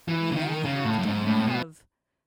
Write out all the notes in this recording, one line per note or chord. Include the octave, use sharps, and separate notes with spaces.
E3
C#3
D#3
C#3
A2
F#2
G#2
A2
B2